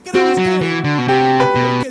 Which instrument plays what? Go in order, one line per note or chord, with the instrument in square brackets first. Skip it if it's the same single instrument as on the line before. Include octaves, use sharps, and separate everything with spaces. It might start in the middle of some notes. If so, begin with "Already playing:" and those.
[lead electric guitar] C4 [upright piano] F#4
[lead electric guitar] F#3
E3
D3
B2
[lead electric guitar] C3 [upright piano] G4
[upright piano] B4
[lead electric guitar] B2